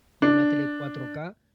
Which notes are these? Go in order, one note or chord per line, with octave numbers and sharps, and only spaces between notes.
D4